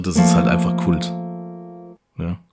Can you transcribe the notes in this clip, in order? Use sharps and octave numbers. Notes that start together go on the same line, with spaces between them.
F3 A3 A#3